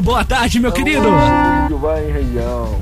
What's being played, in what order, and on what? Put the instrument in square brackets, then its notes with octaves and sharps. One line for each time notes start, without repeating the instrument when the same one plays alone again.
[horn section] C4 D4 [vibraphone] A#5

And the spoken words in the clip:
Boa tarde, meu querido. Menino de Jubá em região.